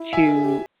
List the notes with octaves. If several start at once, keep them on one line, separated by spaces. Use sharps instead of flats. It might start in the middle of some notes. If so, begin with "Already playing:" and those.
Already playing: E4
E5 G#5
A#4
G#4
G4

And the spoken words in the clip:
to